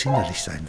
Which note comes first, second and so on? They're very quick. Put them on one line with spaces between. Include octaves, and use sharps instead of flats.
C5 G#5 E5 F5 A#5